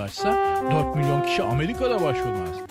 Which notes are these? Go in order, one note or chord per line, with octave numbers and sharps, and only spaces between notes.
G4
C4
F4
F#4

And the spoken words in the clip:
açsa 4 milyon kişi Amerika'da başvurmaz.